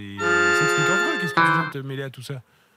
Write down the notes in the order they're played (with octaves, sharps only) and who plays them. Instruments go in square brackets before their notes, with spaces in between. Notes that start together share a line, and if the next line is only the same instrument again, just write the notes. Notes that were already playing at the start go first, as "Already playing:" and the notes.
[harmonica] F3 F6 [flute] G#4 [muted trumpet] A5
[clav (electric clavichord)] E3 [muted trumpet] C5